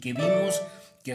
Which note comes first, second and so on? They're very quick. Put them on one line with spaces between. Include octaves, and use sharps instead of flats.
E5 D5 A4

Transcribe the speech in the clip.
que vimos que